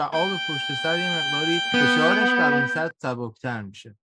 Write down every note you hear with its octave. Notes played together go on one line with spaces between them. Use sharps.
G5
B3 G6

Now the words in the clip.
آب پشت سر یه مقداری فشارش بر اون سد سبکتر میشه.